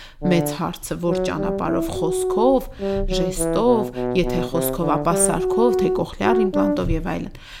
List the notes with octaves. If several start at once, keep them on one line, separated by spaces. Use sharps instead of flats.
D3
F#3
G3
E4
F#4
G3
F#3
E3
B2
B2
B2
C3
D3
G3
F#4
F#4
D4